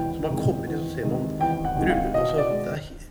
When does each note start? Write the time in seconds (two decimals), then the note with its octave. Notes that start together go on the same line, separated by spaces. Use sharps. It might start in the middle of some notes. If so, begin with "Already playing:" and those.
Already playing: E2 C3 D#3 G#3 G5
0.30 C3 D#3 G#3
0.67 E2
1.03 C3 D#3 G#3
1.40 E2 G5
1.65 F#5
1.77 C3 D#3 G#3
1.90 F5
2.14 B2 D#5
2.38 D5
2.50 G#3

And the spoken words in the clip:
Så man kommer inn, så ser man ruller Altså, det er,